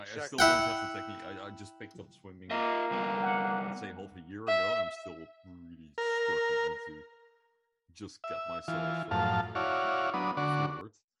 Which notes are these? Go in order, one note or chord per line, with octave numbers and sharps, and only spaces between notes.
E4 F#5 G5
A#3 F4 D#5 E5
C3 G3 B3
F#5
E5
A#4
E5
E3 F4
F#2 A2 F3 F5 A5
E4 F#4 C#5 D5 F5
F#3 B3 D4 D#6
D3 F#4 D5 C#6